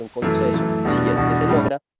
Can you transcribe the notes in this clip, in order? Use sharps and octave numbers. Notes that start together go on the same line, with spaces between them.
F#2 E3 A3
F#2 E3 A3
E2 B2 G3 D4 F#4
E2 B2 G3 D4 F#4
A2 G3 D4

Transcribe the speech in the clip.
un consenso, si es que se logra,